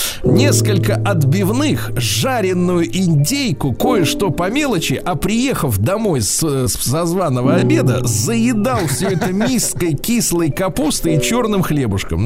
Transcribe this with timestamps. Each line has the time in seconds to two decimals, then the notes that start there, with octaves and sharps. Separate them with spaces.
0.24 A2 G#3 B3 F#4
3.84 B3 D4 G#4 D5
7.45 B2 F#3 C#4
11.06 B3 F#4 B4 D5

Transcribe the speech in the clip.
Несколько отбивных, жареную индейку, кое-что по мелочи, а приехав домой с, с созваного обеда, заедал все это миской кислой капусты и черным хлебушком.